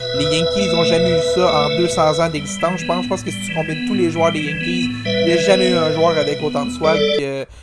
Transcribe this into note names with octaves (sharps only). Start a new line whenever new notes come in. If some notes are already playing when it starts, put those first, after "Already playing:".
Already playing: B2 B4 E5
E2
E2
A3
B2
E2
E2
A3
B2
E2
E2
G3
E3
B3
A2
G3
E3
B3
A2
G3
E3
B3
A2
G3 B4 E5
E3
B3
A2
G3
B2
B3
E2
G3 A4 D5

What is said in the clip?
Les Yankees ont jamais eu ça en 200 ans d'existence. Je pense, je pense que si tu combines tous les joueurs des Yankees, il n'y a jamais eu un joueur avec autant de swag que,